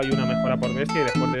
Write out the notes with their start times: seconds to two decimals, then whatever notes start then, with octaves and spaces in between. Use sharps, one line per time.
0.03 F#5
0.11 E3 A3 C#4 E5
0.63 C#5
0.89 A4
1.08 B4
1.15 E3 B3 D4 A4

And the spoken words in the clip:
hay una mejora por bestia y después de